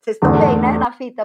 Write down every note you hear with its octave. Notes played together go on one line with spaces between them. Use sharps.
E2 D3 A3